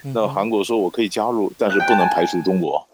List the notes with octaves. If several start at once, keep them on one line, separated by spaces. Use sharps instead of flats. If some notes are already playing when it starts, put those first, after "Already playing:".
F#6
G5
A5
G#5